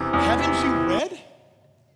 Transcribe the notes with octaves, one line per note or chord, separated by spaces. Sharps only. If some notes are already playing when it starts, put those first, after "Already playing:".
Already playing: E2 C3 E3
E2
C3
E3